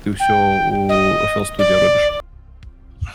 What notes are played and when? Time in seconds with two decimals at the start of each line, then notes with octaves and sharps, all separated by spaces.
0.20 G5
0.89 D#5
1.59 D5